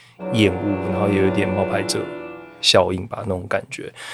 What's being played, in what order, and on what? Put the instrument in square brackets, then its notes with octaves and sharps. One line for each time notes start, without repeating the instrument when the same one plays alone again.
[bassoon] E2 [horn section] E3 D4 F4 [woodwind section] F#3